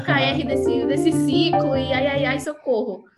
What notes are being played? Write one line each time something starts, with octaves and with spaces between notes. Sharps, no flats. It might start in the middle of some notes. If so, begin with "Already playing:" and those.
D3
C5 F5
F2
D5
F2 G4 C5
F4 A#4
F2
D4 G4
D3
F4
D3 D4
D3 F4
D3 D5 G5
F2
F2
D3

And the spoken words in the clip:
KR desse, desse ciclo e ai, ai, ai, socorro.